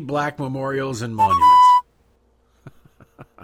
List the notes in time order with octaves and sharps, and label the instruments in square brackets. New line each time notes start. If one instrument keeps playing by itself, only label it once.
[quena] A5
C#6
B5